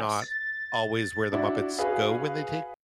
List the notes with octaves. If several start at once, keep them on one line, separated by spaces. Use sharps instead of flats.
A6
D4 E4 F#4
F#4 G#4 B4 F5